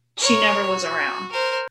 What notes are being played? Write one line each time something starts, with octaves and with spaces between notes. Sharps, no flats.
A#4 C#5
F#4
A#4 C5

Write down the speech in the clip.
She never was around.